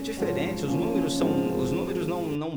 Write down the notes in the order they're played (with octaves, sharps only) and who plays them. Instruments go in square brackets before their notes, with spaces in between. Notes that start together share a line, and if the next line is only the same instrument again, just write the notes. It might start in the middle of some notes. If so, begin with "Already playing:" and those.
Already playing: [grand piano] C#4
[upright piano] G#2 F3 C4 F#4 C#5
[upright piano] F3 A#3 F4 [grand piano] C#4
[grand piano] C#4
[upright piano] G#2 F3 G#3 D#4 F#4 [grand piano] C4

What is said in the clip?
diferente. Os números são, os números não, não